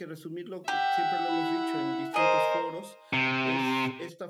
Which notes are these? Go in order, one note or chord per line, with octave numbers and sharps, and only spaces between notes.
G4 E5 F#5
E4
G#4 A#4 C5 D#5
C3